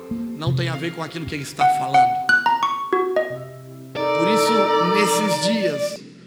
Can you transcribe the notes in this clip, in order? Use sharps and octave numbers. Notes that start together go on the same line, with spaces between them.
A#3
C3
F#5
F#5
F#6
A#5
C#6
F#4
D#5
D#4 A4 A#4 D5 A#5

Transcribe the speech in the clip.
não tem a ver com aquilo que Ele está falando. Por isso, nesses dias,